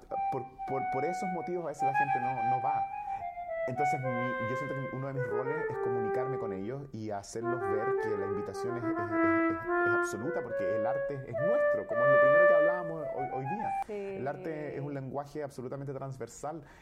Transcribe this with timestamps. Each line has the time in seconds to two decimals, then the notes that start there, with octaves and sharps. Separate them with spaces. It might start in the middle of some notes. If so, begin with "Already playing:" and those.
0.10 G5
0.59 G5
0.67 F#5
1.79 G5
1.93 G#5
2.07 G5
2.21 G5
2.35 G5
2.63 G5
2.91 G#5
3.06 G5
3.20 F5
3.33 F5
3.48 E5
3.75 F#5
4.03 C5
5.15 B4
5.30 G#4
5.44 A#4
5.57 A4
5.72 G4
7.40 F4
7.60 G4
7.78 G4
7.97 A4
8.08 G#4
8.19 G4
8.31 G#4
8.52 G4
8.67 F4
8.81 E4
8.94 F4
9.09 E4
9.65 F4
10.21 B4
10.49 C#5
11.33 E5
11.38 D5
11.89 E5
11.93 D5
13.02 E5
13.16 F#5
13.30 G5
13.44 G#5
13.58 A5
13.62 G5